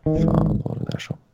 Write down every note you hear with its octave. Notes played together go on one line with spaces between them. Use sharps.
D#3
G#1 G#2 E3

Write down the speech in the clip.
Fan var det där som...